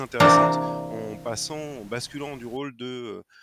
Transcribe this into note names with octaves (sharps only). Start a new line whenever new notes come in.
C3 E3 A#3 C4 D4 E4